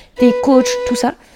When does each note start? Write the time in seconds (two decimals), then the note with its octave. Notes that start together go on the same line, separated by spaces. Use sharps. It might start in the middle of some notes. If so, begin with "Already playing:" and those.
0.18 B4
0.49 B4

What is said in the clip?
tes coachs, tout ça.